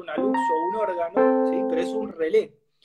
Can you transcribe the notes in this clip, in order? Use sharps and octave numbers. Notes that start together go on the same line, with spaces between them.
C4
A#5
C4 A4 C5 G5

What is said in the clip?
una luz o un órgano, ¿sí? Pero es un relé.